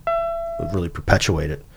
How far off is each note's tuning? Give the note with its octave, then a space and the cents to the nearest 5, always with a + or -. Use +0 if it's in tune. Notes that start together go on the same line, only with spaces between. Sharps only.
E5 +30